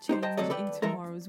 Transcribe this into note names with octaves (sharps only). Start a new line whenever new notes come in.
D#4 G4 C5
C5 D#5 G5 A5 A#5
D2 C3 F#3 A4 D5 D#5
A4 B4 D5 G5
E3 G#3 A4 A#4 E5 A#5